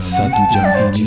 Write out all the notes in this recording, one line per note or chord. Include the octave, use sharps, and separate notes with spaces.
F#5
A5
G5
D5
C5